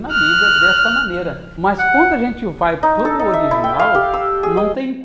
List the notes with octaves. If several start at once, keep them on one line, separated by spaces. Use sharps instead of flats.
F6 F#6
F#5
D#4
A4
D#4
E5
E4
G5
F5
G4
E6
G#4
D#5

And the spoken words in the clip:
na Bíblia dessa maneira. Mas quando a gente vai para o original, não tem